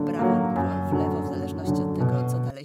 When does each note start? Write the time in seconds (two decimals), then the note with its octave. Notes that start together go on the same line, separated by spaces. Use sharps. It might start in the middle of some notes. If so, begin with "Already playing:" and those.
Already playing: D3 F#3 A#3
0.19 F#3 A#3
0.56 F#2
0.92 D3 F#3
1.27 F#2
1.64 D3 F#3
2.00 B2